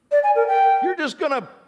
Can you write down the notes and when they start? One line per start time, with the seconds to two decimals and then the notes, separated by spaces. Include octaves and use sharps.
0.12 D5
0.24 G#5
0.36 A#4
0.47 G5